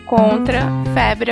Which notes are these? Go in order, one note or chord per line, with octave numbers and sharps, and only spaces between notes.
G3
B3
A1
C3
C3
G#1